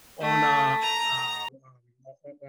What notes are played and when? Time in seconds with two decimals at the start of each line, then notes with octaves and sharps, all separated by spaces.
0.21 A3
0.82 A#5